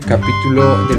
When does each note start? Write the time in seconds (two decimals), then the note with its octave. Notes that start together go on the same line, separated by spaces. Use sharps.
0.23 C6 F#6
0.58 G2 G4 C#6 E6 F#6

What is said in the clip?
capítulo del